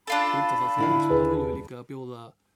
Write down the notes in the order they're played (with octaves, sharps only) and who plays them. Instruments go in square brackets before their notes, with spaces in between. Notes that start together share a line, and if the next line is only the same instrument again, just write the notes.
[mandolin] D4 F4 A4 [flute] B5
[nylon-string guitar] D3 E4 F5
[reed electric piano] D#2 G#4 B4